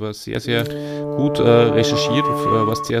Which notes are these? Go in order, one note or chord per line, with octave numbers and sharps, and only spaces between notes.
D3
C#6